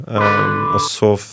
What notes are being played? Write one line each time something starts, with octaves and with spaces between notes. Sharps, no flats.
D3 B4